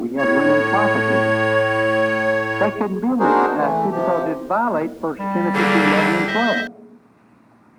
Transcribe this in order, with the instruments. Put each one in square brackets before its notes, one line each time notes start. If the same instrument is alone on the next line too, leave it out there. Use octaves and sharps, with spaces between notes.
[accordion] A2 C#5
[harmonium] D4 D#4 F#4 G#4 A#4 C5
E3 A3
C3 F3 G4
[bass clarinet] G3
[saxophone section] E2 D3 [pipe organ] F#3 A#3
[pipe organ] C5 D#5 E5